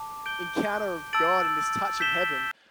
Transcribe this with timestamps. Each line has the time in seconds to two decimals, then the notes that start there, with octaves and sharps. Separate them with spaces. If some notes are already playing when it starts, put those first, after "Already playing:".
Already playing: A5 D6
0.26 G6 D7 G7
1.13 A5 E6 A6 D7 F#7
2.00 G6 B6 E7 G7